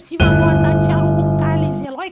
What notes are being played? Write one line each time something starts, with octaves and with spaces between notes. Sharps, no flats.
G1 A2 F#6 D#7 G7